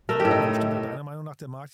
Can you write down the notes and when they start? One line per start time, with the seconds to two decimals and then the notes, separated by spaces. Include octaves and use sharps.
0.09 A3 A#4
0.20 G4
0.25 A2
0.31 D#4